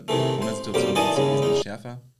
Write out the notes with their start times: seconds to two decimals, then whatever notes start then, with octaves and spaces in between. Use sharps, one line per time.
0.08 C3 D#3 E3 A3
0.42 C5
0.74 B1 F2 G3 A#3 G4
0.95 D#3 E3 D4 D#5 G#5 A5
1.16 D#2 C#3
1.42 E2 D#4